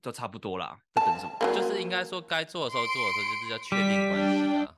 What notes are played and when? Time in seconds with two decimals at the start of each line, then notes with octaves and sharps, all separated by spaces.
0.97 A5
1.41 F#3 A3 A#3
2.73 C6 D7
3.72 G3 B6
4.10 D4 G5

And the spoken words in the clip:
就差不多啦，在等什么？就是应该说该做的时候做的时候，就是要确定关系的。